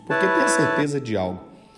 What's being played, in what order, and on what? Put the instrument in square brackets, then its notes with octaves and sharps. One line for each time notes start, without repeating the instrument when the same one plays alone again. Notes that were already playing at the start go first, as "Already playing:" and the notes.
[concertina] E4 B4 C#5 A5